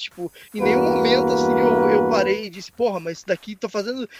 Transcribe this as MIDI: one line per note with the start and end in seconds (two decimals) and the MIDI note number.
0.60 2.37 40
0.60 2.37 43
0.60 2.37 58
0.60 2.37 66
0.60 2.37 71